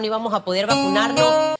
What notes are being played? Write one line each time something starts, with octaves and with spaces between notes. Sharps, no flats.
C#4
D#4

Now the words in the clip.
no íbamos a poder vacunarnos.